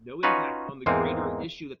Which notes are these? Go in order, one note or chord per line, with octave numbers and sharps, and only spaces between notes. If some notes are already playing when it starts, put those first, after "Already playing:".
C#4 D#4 F4 F#4 B4 C#5
E2 G#2 G#3 A#3 C4 D#4